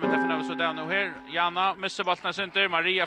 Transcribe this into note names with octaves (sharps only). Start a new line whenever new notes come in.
G3 C4 G#4